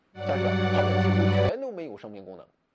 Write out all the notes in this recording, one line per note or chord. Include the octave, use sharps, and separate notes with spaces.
G2 F#3 D5 F#5
B4 D5